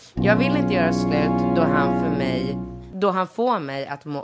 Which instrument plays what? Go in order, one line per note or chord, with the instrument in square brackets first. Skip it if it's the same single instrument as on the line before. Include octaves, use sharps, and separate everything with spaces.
[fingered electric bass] B1 [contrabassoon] E2 [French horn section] C#4 F4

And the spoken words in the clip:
Jag vill inte göra slut då han för mig, då han får mig att må